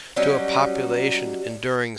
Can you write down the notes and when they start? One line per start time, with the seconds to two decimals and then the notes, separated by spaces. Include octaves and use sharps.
0.16 F#3 G3 C#4 D#4